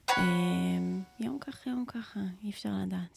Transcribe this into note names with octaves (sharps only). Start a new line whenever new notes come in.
C#5 F#5 B5 F#6